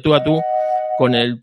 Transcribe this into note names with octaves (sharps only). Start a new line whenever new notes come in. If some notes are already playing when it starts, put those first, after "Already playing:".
D#5 F#5